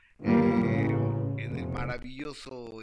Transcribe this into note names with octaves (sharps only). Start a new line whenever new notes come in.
G1 D#2 G3 A#3
A1 C#3
F1